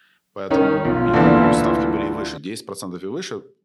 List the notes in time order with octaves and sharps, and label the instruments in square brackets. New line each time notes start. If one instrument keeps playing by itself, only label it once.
[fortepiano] D#3 C#4 D#4 [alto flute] A#4
[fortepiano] B1 [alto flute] F4
[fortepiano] D2 A#2 E3